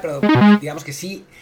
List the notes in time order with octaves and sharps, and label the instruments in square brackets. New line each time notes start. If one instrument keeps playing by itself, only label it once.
[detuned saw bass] G#3
D#4
B2
G#3